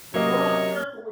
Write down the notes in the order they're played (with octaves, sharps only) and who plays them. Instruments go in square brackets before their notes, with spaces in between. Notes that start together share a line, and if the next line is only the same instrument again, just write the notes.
[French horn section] C3 [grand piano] F#3 A#3 [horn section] C#4 C#5 D#5